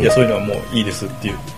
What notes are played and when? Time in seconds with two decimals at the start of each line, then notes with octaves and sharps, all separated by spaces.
0.09 D#5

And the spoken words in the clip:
いやそういうのはもういいですっていう、